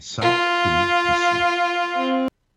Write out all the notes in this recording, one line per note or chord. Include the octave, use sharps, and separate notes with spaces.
F4
C4